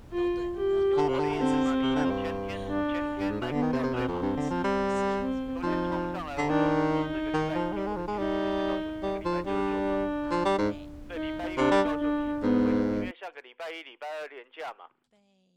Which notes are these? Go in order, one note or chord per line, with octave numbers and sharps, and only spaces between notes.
F4
G4
D3
C3
D3
C4
C3
D3
F2
G2
D4
G2
G#2
B2
D3 B3
D#3
C3
C3
B2 C4
F2
G2
D3
F3
G3
C4
F3 D#4
D3
D#3 D4
D#4
D#3
F3
G#3
G3
G#3
F3
G#3
G3 D#4
G3
F3
G3 D4
F3
G3
G#2
D#4
C3 D4
G3
D4
G#2 B3